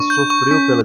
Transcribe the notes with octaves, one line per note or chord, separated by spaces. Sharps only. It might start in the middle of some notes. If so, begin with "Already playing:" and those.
Already playing: D4 C#6
G6
C#6
C#4 B6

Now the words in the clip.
sofreu pela